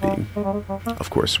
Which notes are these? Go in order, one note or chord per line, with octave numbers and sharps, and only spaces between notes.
G3
G#3
G3
G#3
G3
A#3